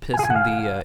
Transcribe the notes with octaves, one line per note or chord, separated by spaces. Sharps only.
G#5
G#4
G#5
F#5
F5